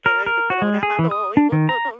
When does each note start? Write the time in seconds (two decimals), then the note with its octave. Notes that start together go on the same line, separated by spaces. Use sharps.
0.06 A#4
0.26 A#4
0.50 F#4
0.62 G#3
0.83 G#4
0.99 E3
1.11 D#6
1.37 D4
1.52 D#3
1.69 A#5